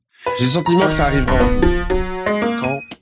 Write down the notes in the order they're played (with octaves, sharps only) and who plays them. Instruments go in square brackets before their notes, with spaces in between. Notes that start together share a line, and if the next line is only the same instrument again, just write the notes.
[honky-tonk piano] B4
A#5
D#3
G2
B3
F3
F#3
G#3
A#3
D#7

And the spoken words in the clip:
J'ai le sentiment que ça arrivera un jour. Quand?